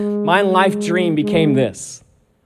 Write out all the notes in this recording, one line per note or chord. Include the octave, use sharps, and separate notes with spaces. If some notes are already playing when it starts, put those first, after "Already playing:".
Already playing: G#3
G#3
G#3